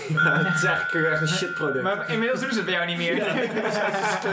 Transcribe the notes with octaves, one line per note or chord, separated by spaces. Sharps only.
F6 F#6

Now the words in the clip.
ja, het is eigenlijk echt een shitproduct. Maar inmiddels doen ze het bij jou niet meer.